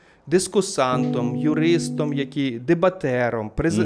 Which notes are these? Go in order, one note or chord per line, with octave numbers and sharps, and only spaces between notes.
D3 B3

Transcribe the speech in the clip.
дискусантом, юристом, який, дебатером, прези...